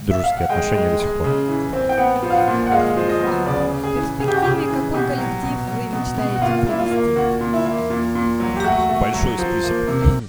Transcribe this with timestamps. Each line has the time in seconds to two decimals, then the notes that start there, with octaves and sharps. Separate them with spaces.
0.10 E5
0.23 F5
0.37 F#5
0.50 G#3 G5
0.75 G#3
0.99 G#3
1.24 C#3
1.48 E3
1.73 C4
1.89 G5
1.97 B3 F#5
2.23 F3
2.30 F5
2.35 F#5
2.47 A#2
2.67 F#5
2.72 G#3 F5
2.97 F3
3.09 D#5
3.21 B3
3.46 C#3 D5
3.71 C#3
3.83 G#4
3.96 E3
4.20 C#3 G#4
4.28 G4
4.34 F#4
4.42 G4
4.45 C#3
4.57 G#4
4.70 E3
4.94 B2 G4
5.18 F#3
5.43 B2
5.68 F#3
5.93 B2
6.18 B2
6.36 F#4
6.42 A#2 F4
6.66 A#2 E4
6.79 F4
6.91 A#3
7.16 A#2 F#4
7.41 A#2
7.53 E4
7.65 A#3
7.90 A#2
8.15 A#2
8.40 F#3
8.57 G4
8.64 A3 F#4
8.89 A3
9.14 F#3
9.38 F3
9.64 A#3
9.88 C3